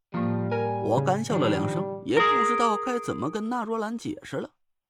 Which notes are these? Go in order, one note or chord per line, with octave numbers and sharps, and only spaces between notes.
A2 F3 G3 A#3 F4
A#4 G#5
C#3
D#3 F3 G3 D4
G#4 A#4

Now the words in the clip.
我干笑了两声，也不知道该怎么跟那若兰解释了。